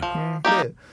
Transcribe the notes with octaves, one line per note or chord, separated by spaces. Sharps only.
F3
A#3 D#4 G4